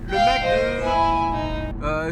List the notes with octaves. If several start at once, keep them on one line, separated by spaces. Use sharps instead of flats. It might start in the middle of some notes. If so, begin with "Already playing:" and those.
F5 G5
C5 D#5
E4 G#5
D#4